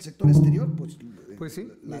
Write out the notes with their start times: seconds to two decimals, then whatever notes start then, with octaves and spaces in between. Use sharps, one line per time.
0.24 D3
0.35 E3